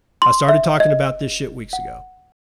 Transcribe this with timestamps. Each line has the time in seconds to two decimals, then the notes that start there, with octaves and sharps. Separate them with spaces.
0.22 C6
0.49 E5
0.80 D#5
1.73 F#5